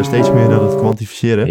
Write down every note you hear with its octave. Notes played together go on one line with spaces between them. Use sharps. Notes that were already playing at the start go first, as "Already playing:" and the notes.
Already playing: C#3
G3 C#4 E4 G4
C#3